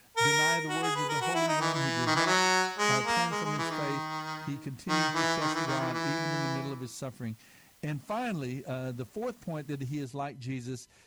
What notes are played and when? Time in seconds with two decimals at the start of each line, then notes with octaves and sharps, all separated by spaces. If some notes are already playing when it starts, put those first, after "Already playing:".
0.17 A#4
0.69 F#4
0.82 G#4
0.96 B4
1.09 A#4
1.21 F#4
1.35 E4
1.48 D#4
1.61 E3
1.74 E3
2.06 D#3
2.16 E3
2.26 F#3
2.78 G#3
3.05 A#3
3.32 G#3
3.45 G#3
3.58 E3
3.71 D#3
4.89 D#3
5.15 E3
5.41 D#3
5.55 E3
5.67 D#3
5.80 E3
5.94 E3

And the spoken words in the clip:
deny the words of the Holy One. He does not uh, turn from his faith. He continues to trust God even in the middle of his suffering. And finally, uh, the fourth point that he is like Jesus